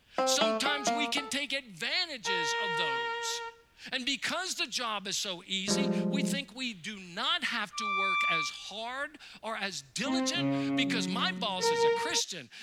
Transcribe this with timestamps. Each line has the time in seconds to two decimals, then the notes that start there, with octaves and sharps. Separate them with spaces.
0.18 C4
0.41 A3
0.66 G#4
0.87 A#3
1.17 A4
2.25 A#4
5.68 F3 G3 G#3
7.75 D6
10.07 C4
10.39 C#3
10.83 F#3
11.61 A#4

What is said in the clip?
Sometimes we can take advantages of those. And because the job is so easy, we think we do not have to work as hard or as diligent because my boss is a Christian.